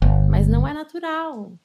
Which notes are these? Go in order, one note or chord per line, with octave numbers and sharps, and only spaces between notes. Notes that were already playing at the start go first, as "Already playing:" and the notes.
G1